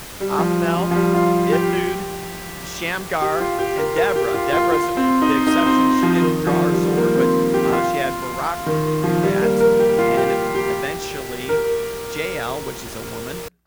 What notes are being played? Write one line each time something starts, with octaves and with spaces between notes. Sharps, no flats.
G3
F3
F3
F3
G3
F4
G4
G4
F4
G4
A#4
A#4
G4
F4
F4
F4
C4
D#4
D#4
C4
F3
D#3
F3
G3
A#3
C4
G4
F4
D#3
F3
G3
A#3
A#4
G4
F4
G4
G4
A#4